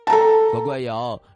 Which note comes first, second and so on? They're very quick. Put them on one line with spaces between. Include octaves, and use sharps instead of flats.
A5 A#5 A4